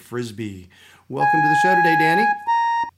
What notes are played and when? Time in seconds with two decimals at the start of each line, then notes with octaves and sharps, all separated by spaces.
1.20 G#5
2.48 A#5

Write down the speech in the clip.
frisbee. Welcome to the show today, Dani.